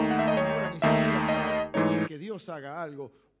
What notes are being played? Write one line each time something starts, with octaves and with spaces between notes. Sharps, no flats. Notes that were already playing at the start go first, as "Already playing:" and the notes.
Already playing: D#2 D#3 A3 D#4
F#5
E5
D#5
C#5
D#2 D#3 A3 D#4 E5
D#5
G#2 E3 A3 D#4 C#5